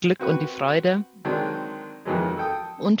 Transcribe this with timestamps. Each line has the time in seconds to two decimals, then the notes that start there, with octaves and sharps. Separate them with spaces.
0.19 C4 F#4 B4
1.25 D3 D#3 F#3 G#3 C4 D4
2.05 F2 D#3 E3 F#3 G#3
2.37 A4 G5 D#6